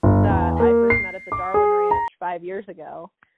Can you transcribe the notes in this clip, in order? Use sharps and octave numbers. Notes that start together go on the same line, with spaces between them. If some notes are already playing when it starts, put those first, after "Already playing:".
G1
E2
A#3
C7
D6
G#4
A#5